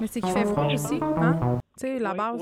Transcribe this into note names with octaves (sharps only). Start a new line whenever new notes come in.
F#3
G#3
D3
D#4
E3
B2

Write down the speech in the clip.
Mais c'est qu'il fait froid aussi, pense- hein? Tu sais, la Oui, base.